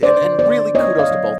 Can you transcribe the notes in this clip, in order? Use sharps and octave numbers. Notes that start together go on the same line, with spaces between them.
D4 C5 D5
D3
B3 C5 D5
D4
B3 C#5 D#5
B3
D#5 F5
F#3